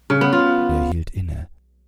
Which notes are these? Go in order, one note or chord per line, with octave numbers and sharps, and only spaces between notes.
C#3
B3
F4